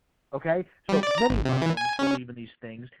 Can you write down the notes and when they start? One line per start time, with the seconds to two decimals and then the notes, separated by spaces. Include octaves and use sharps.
0.89 G3
1.03 D5
1.18 A#5
1.30 G#1
1.45 C3
1.62 E3
1.77 G#5
1.99 C#4